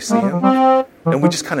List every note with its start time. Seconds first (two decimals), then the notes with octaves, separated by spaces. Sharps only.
0.10 G#3 A#3
0.22 G3
0.33 F3
0.42 G3 C4
1.06 E3
1.23 F3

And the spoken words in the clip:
see him. And we just kind